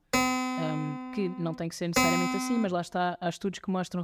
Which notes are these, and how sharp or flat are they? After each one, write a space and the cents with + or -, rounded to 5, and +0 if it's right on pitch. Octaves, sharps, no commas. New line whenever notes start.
C4 -45
C4 -40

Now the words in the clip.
Um, que não tem que ser necessariamente assim, mas lá está, há estudos que mostram